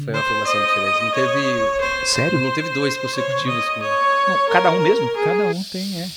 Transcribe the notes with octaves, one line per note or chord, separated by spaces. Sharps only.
C5
D#5
C#5
C5
C5
C#5
D#5
C#5
A#4
G#4